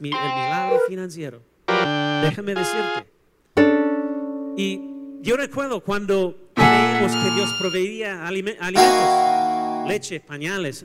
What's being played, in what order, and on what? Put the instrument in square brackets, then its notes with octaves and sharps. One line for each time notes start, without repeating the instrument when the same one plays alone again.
[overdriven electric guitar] G5 C6
[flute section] A#4 B4
[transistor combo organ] F3 F#3 G4 A#4 B4 D5
D3 G5
F4 G#4
[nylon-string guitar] C#4 D4 A4
[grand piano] A#2 A4 G#5 [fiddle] E5 F#5
[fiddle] F6
[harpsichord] D#3 A#3 E4 F#4 F5 G#5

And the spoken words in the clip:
el milagro financiero. Déjame decirte. Y yo recuerdo cuando creímos que Dios proveía alimentos, leche, pañales,